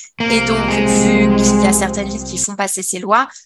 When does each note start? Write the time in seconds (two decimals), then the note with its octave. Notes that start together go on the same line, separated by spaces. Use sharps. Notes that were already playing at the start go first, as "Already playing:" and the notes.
0.20 C2 C3 F3 A#3 C4
0.68 G#3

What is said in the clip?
Et donc, vu qu'il y a certaines villes qui font passer ces lois,